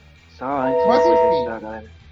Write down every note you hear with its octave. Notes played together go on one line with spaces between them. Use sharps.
B4 E5 A#5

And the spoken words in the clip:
Só antes Mas, uma coisa enfim. da galera